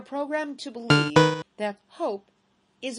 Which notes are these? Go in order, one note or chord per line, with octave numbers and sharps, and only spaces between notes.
D3 F6
D#3 B4